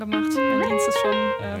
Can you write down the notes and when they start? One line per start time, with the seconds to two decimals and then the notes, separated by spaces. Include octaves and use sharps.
0.13 D#4
0.36 C#4 C5
0.53 C4
0.63 A#4
0.70 G#4 C#5
0.96 A#4
1.04 G#4 C5
1.12 A#4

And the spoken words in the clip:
gemacht. Mein Dienst ist schon äh, mhm.